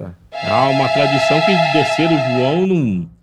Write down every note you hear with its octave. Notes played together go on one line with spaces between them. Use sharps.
E5 F5 G#5 A5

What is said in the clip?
é. Há uma tradição que desceram João num